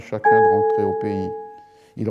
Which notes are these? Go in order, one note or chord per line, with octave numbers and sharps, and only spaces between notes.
A4 G#5 G#6